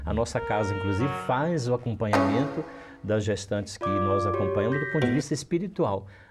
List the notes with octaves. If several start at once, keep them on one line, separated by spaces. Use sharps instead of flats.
A#4
F#3
C#3 E3 C#4
F4 D5 D6
F#4 G4 C#5
G6 A#6 B6
B2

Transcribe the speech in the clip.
A nossa casa, inclusive, faz o acompanhamento das gestantes que nós acompanhamos do ponto de vista espiritual,